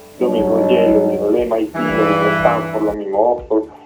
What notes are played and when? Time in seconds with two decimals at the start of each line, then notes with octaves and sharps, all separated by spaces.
0.20 G2 B2 F#3
1.75 G2 E3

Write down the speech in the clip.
lo mismo Yale, lo mismo MIT, lo mismo Stanford, lo mismo Oxford.